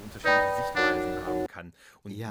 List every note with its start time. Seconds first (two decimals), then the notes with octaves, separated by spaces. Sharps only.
0.24 D#4 B4 D5 G5 B5
0.75 D4 D#4 F#4 A#4 C#5 F#5
1.26 D#4 F#4 A#4 C#5 F#5